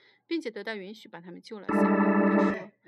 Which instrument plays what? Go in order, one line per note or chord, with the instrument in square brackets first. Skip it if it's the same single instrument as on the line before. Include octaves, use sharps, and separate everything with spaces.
[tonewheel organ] G3 G#3 D4 E4 A4